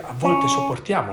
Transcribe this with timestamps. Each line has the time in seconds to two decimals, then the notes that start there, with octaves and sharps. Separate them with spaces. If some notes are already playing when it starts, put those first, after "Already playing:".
0.24 C#4